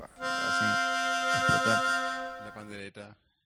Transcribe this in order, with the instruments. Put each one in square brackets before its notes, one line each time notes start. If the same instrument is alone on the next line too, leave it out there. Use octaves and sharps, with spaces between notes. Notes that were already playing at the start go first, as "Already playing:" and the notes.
[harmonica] C4 F5